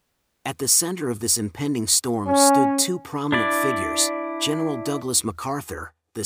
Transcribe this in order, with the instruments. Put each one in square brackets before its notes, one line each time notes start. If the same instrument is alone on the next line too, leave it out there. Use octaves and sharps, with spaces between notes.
[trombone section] C#4
[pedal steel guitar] D4 E4 D5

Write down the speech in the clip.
At the center of this impending storm stood two prominent figures General Douglas MacArthur, the